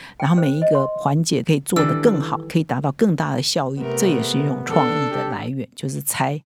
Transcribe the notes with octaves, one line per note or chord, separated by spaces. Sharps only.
G5
C5
D#5
C6
D#3 E3 G3 D4 A4 E6
C3 A3 B3 A#4
D4 A4
G4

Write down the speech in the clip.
然后每一个环节可以做得更好，可以达到更大的效益，这也是一种创意的来源，就是拆。